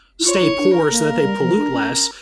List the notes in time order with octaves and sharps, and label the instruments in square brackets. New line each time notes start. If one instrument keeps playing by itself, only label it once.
[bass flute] E4
[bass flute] F4 [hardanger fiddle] C#5
[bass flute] E4
D4
[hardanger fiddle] A#4
[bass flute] A#3
A3
A#3
G3
F3
D4
C#4